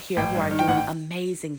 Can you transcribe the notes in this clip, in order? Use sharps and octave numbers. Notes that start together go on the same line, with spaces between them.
A1 G5
G2
D#3
G5
A1 F#5
G5